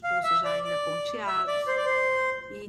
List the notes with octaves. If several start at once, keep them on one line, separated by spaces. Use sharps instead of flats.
F5
E5
D5
D5
E5
D5
C5
D5
C5